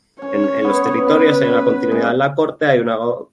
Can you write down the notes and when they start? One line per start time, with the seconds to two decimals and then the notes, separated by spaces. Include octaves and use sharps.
0.22 C#4 C#5
0.44 C#4
0.64 B3
0.86 B3
1.07 B3 B4
1.91 G#3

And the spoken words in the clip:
en, los territorios, hay una continuidad en la corte, hay una